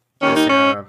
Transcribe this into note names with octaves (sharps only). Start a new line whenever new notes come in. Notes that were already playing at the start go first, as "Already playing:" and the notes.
D#2 D#3 C#4
D#4
C#4